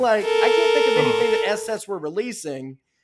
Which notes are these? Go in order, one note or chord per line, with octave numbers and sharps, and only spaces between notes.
A4 A#4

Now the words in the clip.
like I can't think of Uh-huh. anything that SS were releasing,